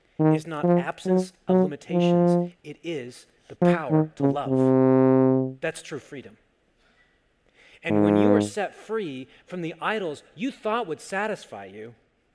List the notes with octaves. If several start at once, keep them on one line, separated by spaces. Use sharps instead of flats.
D#3
F3
F#3
F#3
F3
F3
D#3
C#3
C3
G#2